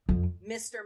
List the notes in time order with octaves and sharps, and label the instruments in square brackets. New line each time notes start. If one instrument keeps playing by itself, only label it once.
[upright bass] F2